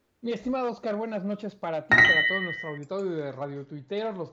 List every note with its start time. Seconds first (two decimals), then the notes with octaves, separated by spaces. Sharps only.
1.92 A#6
1.98 B6
2.05 F#7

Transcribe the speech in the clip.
Mi estimado Oscar, buenas noches para ti, para todo nuestro auditorio de Radio Tuiteros, los